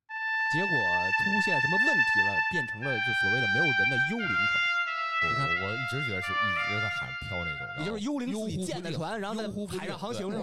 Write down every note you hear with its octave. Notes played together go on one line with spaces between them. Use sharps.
A5
G5
F5
E5
E5
F5
D5
F5
F5
F5